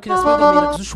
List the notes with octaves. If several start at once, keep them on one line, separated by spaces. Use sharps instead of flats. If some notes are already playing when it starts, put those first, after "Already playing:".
F#4
D4
D4
D4